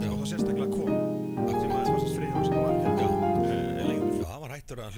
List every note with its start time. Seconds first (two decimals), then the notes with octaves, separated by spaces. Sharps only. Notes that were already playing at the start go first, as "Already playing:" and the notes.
Already playing: G#2 D#3 G#3
0.39 G#2 G3 A#3 G4
0.87 C3 F3 G#3 D#4 D#5
1.37 A#2 G3 A#3 G4 G5
1.53 G#4 G#5
1.70 G4 G5
1.86 F2 C3 D#3 G#4 G#5
2.35 F2 C3 D#3 G4 G5
2.52 D#4 D#5
2.68 F4 F5
2.85 G2 F3 G#3 G#4 G#5
2.97 G4 G5
3.22 F4 F5
3.34 F2 C3 F3 A#3
3.84 G#2 G3 A#3 D#4 D#5
4.01 F4 F5